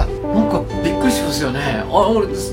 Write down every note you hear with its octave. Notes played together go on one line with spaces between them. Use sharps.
D4
D4